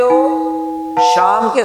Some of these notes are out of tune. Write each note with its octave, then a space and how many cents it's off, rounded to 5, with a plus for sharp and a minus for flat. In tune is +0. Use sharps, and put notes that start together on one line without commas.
E4 -45 G#5 +0
B4 +0 F#5 -40 A5 +20